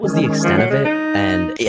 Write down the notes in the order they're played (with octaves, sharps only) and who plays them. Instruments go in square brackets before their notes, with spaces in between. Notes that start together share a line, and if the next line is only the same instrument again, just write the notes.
[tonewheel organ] D#3 G#3 C#4
[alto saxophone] F3
F#3
G#3
D#4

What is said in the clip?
was the extent of it. And it